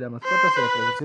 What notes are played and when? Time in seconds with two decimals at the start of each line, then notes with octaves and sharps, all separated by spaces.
0.24 C5
0.56 B4